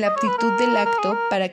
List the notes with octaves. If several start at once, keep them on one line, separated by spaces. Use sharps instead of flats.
D#5
C#5
B4
A#4
A#4
G#4
A#4